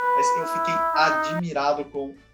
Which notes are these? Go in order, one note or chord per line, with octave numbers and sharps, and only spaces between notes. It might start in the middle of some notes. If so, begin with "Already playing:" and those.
Already playing: B4
E4
D#4